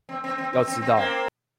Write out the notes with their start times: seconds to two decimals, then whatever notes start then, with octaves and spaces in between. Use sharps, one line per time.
0.09 C4
0.24 C4
0.38 C4
0.53 C4
0.67 C4
0.82 C4
0.97 A#3 C4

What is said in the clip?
要知道，